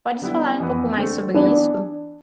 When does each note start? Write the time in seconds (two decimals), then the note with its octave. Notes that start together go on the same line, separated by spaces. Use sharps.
0.21 D3 G3 B3 E4
0.60 F2 E3 B3
0.97 D3 A3 C4
1.34 E3 B3 D4 E4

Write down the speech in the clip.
Podes falar um pouco mais sobre isso?